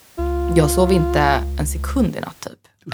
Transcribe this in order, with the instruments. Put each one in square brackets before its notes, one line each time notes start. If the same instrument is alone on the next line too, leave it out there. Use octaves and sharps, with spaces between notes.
[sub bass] C#2 [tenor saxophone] F4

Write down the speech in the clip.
Jag sov inte en sekund i natt typ.